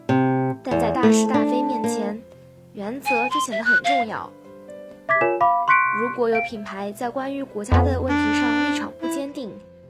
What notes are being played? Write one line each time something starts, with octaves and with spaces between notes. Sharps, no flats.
C3
E2
A3
D4
A#3
G#5
C6
E5
F#6
F5
E5 D6 G#6 B6
F4 A#4 C#5 G#5 E7
F5 B5 D6
C6 C#6 F#6 B6 C#7 D7
F5 D7
F2 B3
D4
E4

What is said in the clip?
但在大是大非面前，原则就显得很重要。如果有品牌在关于国家的问题上立场不坚定，